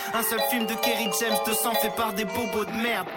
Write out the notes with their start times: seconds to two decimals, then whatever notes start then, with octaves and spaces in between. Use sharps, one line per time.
0.15 A4
0.38 C#5 E5 G#5
0.61 A4
0.83 C#5 E5 G#5
1.06 A4
1.29 C#5 E5 G#5
1.52 A4
1.74 C#5 E5 G#5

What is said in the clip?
Un seul film de Kerry James de sang fait par des bobos de merde.